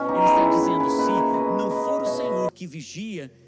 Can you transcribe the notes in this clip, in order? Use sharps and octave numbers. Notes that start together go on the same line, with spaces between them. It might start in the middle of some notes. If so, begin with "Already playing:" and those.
Already playing: B2 C#4
D#4 G4
B3 E4 G#4
E4 G#4
A#2 G#4 B4
G#4 B4
A#3 B4 D#5
C#5 E5
B2 B4 D#5
B3 B4 D#5
B2 C#5 E5
B4 D#5